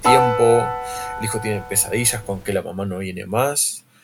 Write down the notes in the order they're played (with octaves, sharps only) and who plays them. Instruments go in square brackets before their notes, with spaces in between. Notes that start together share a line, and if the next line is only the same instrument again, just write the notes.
[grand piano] B4 F#5 A5 B5 E6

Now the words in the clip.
tiempo, el hijo tiene pesadillas con que la mamá no viene más,